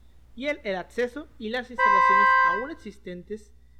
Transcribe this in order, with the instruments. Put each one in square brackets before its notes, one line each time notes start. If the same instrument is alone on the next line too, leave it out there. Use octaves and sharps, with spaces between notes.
[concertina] C5 B5